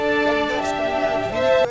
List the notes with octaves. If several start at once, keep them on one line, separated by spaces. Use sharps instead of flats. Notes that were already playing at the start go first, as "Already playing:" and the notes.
Already playing: D4 A4 D5 A5
D4 G4 E5
C5 E5 A5